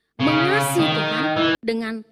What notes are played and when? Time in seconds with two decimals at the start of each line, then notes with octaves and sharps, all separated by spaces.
0.20 C#3
0.79 D#3
1.37 E3